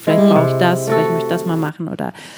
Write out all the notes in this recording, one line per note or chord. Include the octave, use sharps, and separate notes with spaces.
G#3 E4
C3
A3 F#4 A4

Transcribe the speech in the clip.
Vielleicht brauche ich das, vielleicht möchte ich das mal machen oder,